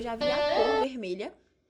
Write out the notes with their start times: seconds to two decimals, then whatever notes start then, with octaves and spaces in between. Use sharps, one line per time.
0.21 D4
0.57 A4